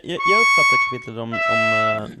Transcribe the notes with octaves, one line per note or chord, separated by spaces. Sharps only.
C#6
E5